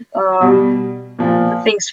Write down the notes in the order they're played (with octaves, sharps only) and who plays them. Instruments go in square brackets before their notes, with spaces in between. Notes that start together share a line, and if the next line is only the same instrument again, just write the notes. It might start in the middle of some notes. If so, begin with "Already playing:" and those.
[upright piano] B2 G3
A#2 F3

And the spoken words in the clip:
um things